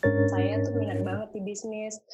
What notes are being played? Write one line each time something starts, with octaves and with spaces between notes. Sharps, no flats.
G#2 C#4 D4 A#4 C#5 A6